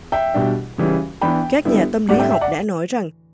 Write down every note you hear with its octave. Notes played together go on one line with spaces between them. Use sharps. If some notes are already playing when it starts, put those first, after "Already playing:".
E5 G5
B2 G3 D4
C#3 E3 G3
E3 B3 D4 G5 B5
D3 G3 B3 E4
A2 G3 D4 D5 F#5
E5 G5
E5 G5
D5 F#5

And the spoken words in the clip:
Các nhà tâm lý học đã nói rằng